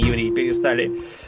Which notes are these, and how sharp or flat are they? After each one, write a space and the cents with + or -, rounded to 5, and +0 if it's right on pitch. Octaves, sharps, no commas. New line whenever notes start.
F4 -15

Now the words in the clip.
евреи перестали